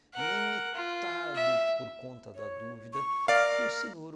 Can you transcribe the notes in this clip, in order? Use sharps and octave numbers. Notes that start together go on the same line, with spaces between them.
A#4 F#5
F4
E5
C#5
C#6
A#4 D5 F5